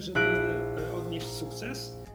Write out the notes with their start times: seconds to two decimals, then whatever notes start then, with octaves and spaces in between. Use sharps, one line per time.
0.15 A#1 E4 F#6 A#6 D7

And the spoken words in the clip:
żeby e, odnieść sukces,